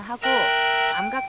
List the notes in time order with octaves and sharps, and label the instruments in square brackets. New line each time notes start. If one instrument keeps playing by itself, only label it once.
[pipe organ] A#4 E5 [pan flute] G5 [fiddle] F#6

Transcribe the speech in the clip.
하고, 장갑